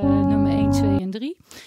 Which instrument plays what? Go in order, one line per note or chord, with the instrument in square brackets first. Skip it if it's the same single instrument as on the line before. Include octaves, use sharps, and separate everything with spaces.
[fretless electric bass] G1 [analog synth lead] C#4
[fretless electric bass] G1
G1